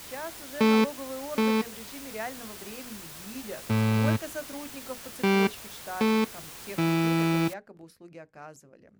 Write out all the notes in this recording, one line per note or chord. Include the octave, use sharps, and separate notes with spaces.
A3
A3
A2
G3
A3
E3